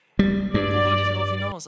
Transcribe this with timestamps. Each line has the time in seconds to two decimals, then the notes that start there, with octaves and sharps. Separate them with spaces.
0.19 G3
0.54 G2 D5